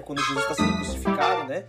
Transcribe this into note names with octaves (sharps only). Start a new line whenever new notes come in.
C6 C#6 D#6 E6 G6 G#6
A4 C#5 C#6 F6
F2 G3 A3 D4 D#6 B6
C2
G3 E4 G4
F#4 A#4 F5 A5 D6